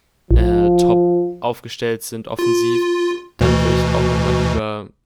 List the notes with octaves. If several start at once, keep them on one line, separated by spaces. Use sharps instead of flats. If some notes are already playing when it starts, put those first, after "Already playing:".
A#1 F3
F4
D2 B2 E3